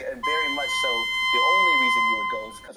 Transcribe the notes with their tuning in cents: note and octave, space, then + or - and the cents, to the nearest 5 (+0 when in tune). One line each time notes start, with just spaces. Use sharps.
C6 -20